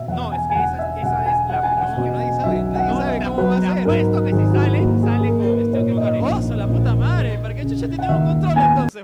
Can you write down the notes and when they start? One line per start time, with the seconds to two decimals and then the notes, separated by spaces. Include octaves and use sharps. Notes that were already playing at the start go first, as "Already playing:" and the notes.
Already playing: B2 E5
0.08 E2 F#5
0.32 G#5
0.50 G#5
0.55 E1 F#5
0.79 E5
1.02 E1 F#5
1.26 G#5
1.50 G#3 F#5
1.63 G#5
1.77 F#5
1.97 B2
2.44 B1 E5
2.76 F#5
2.91 B3
3.07 E5
3.38 F#3 B4
3.85 G#2 A#4
4.32 G#1 G#4
4.52 F#4
4.56 E4
4.79 A#3 F#4
5.03 G#4
5.20 G#4
5.26 A#3 A#4
5.44 A#4
5.50 B4
5.73 A#2 C#5
5.97 D#5
6.21 A#1
6.67 A#1
7.15 G#3
7.62 C#3
7.99 F#5
8.09 D#2 E5
8.56 B3 G#5